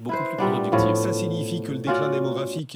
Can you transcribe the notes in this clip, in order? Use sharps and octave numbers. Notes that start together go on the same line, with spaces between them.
E4 B4 C5
A#2 G3 B3 D4
A2 F3 B3
C#4 F4 F#4 D5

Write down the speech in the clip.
beaucoup plus productives. Ça signifie que le déclin démographique,